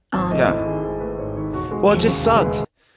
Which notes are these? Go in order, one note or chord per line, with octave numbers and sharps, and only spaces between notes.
G#1 A5
A3 D#5
G#2 E4
D#3 G#4
G#1 G#4
A3 B4
G#2 C#5
D#3 C#5
E1 F#4
G#3 F#4
D#2 F#4
C#3 F#4
E1 G#4
G#3 B4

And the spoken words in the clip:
Um, yeah. Well, it just sucks.